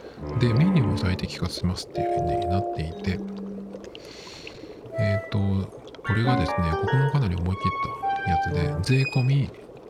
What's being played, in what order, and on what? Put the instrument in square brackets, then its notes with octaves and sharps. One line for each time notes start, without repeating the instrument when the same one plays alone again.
[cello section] D2
[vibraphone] F4 G#4 D5 D#5 F5
G3 G#4
[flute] E5
[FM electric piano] C#6 F6 G6 A6 B6
A3 C#4 F#5 C6
D5 G#5 A#5 D6
G4 G6
A4 A#4 A#5 F#6 G#6
[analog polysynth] C#6
G5
D3
D#7